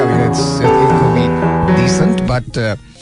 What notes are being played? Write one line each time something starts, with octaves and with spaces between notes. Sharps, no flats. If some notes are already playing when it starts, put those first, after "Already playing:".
Already playing: C#3 F#4 G#4
E2
C#3
B3 G4 A4
E2
B3
E2
F#3